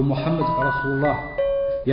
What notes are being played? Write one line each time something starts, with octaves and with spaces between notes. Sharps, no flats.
D#5
B5
F#6
B6
C#5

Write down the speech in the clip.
Muhammad Rasulullah. Et